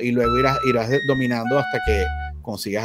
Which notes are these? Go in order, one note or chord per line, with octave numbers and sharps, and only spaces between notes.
B1 E6
A#6
A3
F#5
D2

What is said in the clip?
y luego irás, irás dominando hasta que consigas